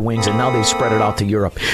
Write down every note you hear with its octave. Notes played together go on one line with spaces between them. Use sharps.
A#3 C4 A4 B5 D#6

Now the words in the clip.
wings, and now they've spread it out to Europe.